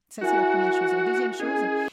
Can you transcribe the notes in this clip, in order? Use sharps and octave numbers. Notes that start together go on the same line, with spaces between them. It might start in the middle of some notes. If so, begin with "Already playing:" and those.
E4 F#4 A#4 E5 G#5
C#4 E4 G#4 A#4 D#5 G#5